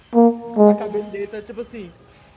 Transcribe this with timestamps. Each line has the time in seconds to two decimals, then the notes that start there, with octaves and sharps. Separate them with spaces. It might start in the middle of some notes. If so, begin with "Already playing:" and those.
0.15 A#3
0.57 G#3